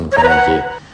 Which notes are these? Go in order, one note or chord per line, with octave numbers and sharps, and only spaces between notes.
C#5
A#5
B4
F#5